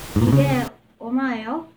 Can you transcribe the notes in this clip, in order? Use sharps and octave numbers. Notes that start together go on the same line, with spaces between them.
G#2
A#2
A2
C#3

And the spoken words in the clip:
一个我买哦？